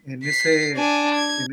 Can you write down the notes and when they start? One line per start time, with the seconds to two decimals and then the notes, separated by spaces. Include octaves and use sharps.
0.24 B6 C7
0.75 D4 G#5
1.15 G#6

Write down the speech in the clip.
en, ese, en